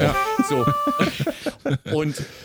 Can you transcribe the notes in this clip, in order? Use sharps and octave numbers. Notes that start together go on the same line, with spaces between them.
G4
A4
G4
A4
D5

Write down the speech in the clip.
Ne? So. und